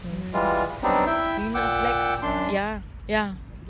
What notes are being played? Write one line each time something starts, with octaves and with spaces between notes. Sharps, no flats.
E3 G3 G#3 F4
F#3 G3 B3 C4 D4 D#4
E4 E5 G5
A#2 F#5 G5 D6 E6
F#2 D4 C6